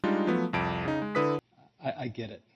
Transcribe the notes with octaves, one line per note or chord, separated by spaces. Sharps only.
G3 G#3 D4 D#4 F4
F3 F#3 A3 B3
C2 F2 D7
C#3 D#4
G#3
D3 E4 B4 D#6 B6